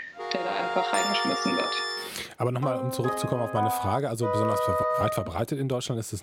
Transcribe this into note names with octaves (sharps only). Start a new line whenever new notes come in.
F#4 G#4 A#4 F5 A#5
D6 A6
C4
G#4 D#5
B3
B4 D#5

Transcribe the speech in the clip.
der da einfach reingeschmissen wird. Aber nochmal, um zurückzukommen auf meine Frage, also besonders weit verbreitet in Deutschland ist es